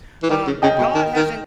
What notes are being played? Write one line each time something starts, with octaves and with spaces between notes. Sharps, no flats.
E3
D#3
C#3
C#3 D#5 G5
B2
D#3
D#3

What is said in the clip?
Um, God hasn't